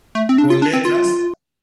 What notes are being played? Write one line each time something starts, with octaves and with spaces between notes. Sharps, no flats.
A3
C4
D4
F4
D4
C4
F4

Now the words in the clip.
con letras